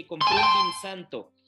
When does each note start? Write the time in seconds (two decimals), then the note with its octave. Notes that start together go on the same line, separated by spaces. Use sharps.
0.21 C6
0.27 G#5
0.32 A5
0.38 G5
0.43 C6